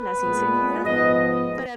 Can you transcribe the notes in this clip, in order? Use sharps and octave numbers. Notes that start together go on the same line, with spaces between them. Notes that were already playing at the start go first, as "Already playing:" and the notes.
Already playing: B4
A#2 G#3 B3
G#2 F3 B3 D#5
D#5